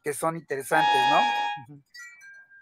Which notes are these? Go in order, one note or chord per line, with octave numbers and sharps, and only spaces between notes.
G#5 A#5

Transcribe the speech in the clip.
que son interesantes, ¿no?